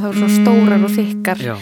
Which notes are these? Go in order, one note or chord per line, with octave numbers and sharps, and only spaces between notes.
G#3